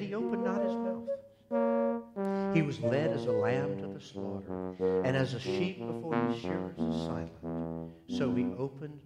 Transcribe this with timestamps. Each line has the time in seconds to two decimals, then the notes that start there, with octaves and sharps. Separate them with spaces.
0.20 A#3 F#4
0.42 B4
0.56 D5
0.63 C#5
0.85 C#5
1.07 C#5
1.51 A#3 C#5
2.16 G3
2.82 A#2 D5
3.05 C#5
3.26 B4
3.48 G2
4.14 G2
4.47 F#2
4.79 F#2 A#4
5.45 G2 F#4
5.78 A#2
6.11 A#2 B3
6.44 F#2
6.77 E2 A#3
7.42 E2 B3
8.09 F#2 B3